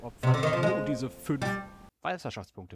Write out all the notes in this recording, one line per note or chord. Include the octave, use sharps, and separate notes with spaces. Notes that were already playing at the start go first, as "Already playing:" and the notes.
C3
D3
D#3
F3
G#3
G3